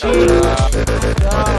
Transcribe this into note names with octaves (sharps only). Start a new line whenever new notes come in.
F4 G#4 B4